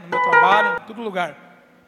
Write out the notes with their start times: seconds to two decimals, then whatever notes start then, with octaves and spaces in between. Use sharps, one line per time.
0.12 B4
0.32 A#4
0.51 A#4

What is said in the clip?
No meu trabalho, em todo lugar.